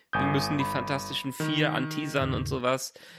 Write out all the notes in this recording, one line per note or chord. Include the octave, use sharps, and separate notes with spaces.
G1 G#5 D#6 G6
B5
D#3
D#2 G#2 C#3